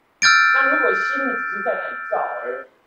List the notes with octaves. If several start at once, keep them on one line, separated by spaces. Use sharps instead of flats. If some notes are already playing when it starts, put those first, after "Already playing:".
E6 F6 G6 A6 D7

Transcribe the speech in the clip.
那如果心呢，只是在那里照而